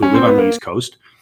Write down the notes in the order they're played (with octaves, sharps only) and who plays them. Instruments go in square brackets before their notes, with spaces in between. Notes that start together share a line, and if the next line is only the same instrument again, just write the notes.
[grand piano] C#4
C4
B3
A#3